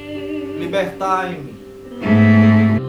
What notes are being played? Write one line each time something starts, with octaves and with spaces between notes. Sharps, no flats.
G#2 A3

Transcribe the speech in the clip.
libertai-me.